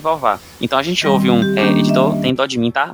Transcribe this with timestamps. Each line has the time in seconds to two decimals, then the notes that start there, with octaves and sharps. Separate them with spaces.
1.02 D#3 G3 C4
1.42 G4
1.59 D#3 G3 A#3 C#4 D4
1.88 D#5 E5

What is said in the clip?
valvar. Então a gente ouve um, é, editor, tem dó de mim, tá?